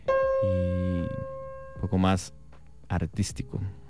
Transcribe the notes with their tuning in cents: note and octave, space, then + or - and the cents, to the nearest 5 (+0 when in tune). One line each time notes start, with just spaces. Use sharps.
C5 +35